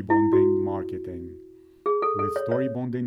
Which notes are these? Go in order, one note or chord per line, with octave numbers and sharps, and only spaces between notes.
E4
F#4
G#4
A4
A4
C#5
C#5